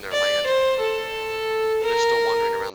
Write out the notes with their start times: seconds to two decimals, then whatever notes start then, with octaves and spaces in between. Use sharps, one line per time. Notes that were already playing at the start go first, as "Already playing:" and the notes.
0.13 D5
0.46 C5
0.80 A4
1.83 A#4